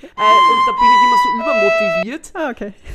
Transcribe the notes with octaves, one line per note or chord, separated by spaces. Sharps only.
C6
B5
E5